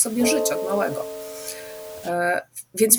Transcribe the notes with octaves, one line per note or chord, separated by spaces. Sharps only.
C#4 A4 C5 D#5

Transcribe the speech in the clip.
sobie żyć od małego. Więc